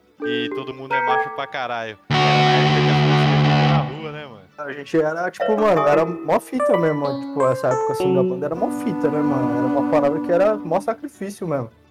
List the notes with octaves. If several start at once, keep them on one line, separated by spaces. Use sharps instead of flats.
D4 A4 G6
G4
B4 A#5 F6 G6 B6 C#7
A4 G5 A#5 D6 G#6
D2 F#4
B4 C#5 E5 F5
D4 D6
G4 E5 G#5 C#6 D#6
E4 F#4 A#4
D5
B5
C#4
C5
A4
F#3
B3 D4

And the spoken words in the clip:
e todo mundo é macho pra caralho. Era na época que as coisas se resolviam na rua, né, mano? A gente era, tipo, mano, era mó fita mesmo, tipo, essa época assim da banda era mó fita, né, mano? Era uma parada que era mó sacrifício mesmo.